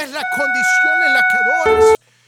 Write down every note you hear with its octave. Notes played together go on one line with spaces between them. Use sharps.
F#5
A4